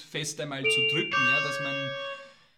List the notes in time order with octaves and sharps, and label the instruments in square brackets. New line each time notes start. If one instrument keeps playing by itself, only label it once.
[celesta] A4 D7 F7
[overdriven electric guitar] C#5 [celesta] D6 G6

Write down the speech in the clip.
fest einmal zu drücken, ja, dass man,